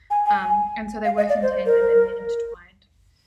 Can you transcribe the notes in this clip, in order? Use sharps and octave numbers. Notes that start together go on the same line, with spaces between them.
G#5
G#5
F5
D#5
D5
C5
A#4